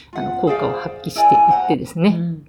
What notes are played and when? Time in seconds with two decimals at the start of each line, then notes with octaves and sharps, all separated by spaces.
0.13 F4 F#5
0.47 G#4 C5 D5 F5
1.16 E4 A#4 D5 G#5
1.34 G#5
1.49 C5 F#5 A#5